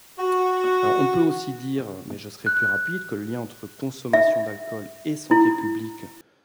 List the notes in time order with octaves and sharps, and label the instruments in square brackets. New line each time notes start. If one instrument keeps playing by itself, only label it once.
[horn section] F#4
[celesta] F#6
[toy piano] E5
E4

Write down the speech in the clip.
Alors, on peut aussi dire, mais je serai plus rapide, que le lien entre consommation d'alcool et santé publique